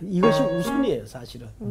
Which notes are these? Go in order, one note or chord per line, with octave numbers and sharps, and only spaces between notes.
D#3 C#5
A#3 C#4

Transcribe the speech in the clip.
이것이 우선이에요, 사실은.